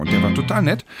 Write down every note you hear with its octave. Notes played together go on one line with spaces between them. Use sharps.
F#2 F3 G#3 C4
B2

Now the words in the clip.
Und der war total nett,